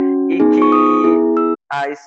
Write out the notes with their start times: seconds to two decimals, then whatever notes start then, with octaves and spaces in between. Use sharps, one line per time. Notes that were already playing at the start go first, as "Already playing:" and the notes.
Already playing: C#4 F#4
0.40 B3 D#4 G#4
0.62 C#6
0.72 D#6
1.04 B3 E4 G#4
1.37 E6